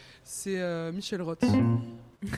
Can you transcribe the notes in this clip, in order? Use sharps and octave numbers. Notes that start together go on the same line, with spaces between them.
B3
G#2
C4
A#2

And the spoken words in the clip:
c'est euh, Michel Roth.